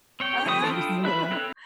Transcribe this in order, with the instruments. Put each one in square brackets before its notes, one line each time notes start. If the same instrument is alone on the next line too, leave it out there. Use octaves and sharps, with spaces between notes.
[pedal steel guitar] C4 C#5 G5
F3 A3 C4 B4 D#6
D4 E4 F4 A4 G5
B4 E5 B5
C4 A4 C#5 F#6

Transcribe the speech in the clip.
Bagus mulu ya.